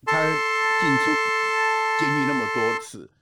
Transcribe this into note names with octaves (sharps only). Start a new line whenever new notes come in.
A4 A5 C6